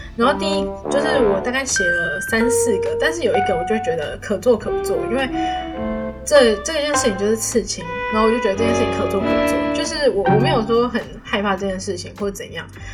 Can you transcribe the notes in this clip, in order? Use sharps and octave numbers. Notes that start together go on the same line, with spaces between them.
G3
D2
G6
A#4
F#5
G4
F4
E4 F#5
A3 C5
D5
C4
B4
F#2 G#4 D5
A#3 D4 E4
C#3 F#3 F#4 G5 A#5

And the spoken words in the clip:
然后第一就是我大概写了三四个，但是有一个我就觉得可做可不做，因为这这件事情就是刺青，然后我就觉得这件事情可做可不做，就是我我没有说很害怕这件事情或者怎样。